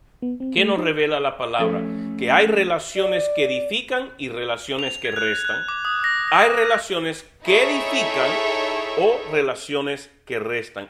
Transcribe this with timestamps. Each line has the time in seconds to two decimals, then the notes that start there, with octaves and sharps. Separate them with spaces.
0.22 B3
0.40 C4
0.58 A3
0.78 D#4
1.59 F3 A3 C#4 A4
2.96 D5
4.79 F7
5.05 G#6
5.16 F#6
5.45 F#6
5.68 D6
5.85 D#6
6.04 A#6
6.28 A#6
7.45 D#4 E4 G#4 A4 C#5 E5